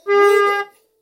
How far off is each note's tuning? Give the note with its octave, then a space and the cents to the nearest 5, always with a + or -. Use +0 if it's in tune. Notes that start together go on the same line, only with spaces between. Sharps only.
G#4 -45